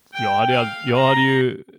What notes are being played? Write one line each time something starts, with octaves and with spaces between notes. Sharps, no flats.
G5
F5
A#5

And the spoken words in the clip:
jag, hade, jag hade ju